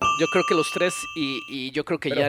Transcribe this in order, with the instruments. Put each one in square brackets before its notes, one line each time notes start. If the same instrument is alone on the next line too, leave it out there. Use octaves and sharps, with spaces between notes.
[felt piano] D6 [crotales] E7 F7 G7